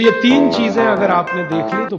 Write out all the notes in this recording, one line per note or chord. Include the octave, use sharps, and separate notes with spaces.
C5
E2
G2
C3
E2
C5
A2
C4